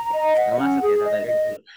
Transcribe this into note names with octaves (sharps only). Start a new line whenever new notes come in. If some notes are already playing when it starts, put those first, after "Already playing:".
Already playing: A#5
D#5
F#5
C#4
G#4
D#5
D#5